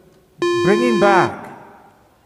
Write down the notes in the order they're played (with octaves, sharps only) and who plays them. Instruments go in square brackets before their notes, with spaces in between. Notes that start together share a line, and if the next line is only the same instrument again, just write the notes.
[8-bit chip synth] F4